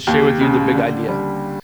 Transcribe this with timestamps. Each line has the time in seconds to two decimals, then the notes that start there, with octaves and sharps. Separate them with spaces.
0.07 D#2 G4
0.41 C#3
0.75 D3
1.08 G3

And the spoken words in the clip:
share with you the big idea.